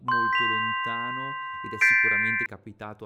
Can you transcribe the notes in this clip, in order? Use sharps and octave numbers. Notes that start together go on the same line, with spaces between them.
C6 G6
B6 F7
G6 A6 B6 C7 D7